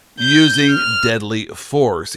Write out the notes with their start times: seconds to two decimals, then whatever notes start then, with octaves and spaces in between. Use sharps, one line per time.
0.20 G6
0.71 F6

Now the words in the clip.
using deadly force.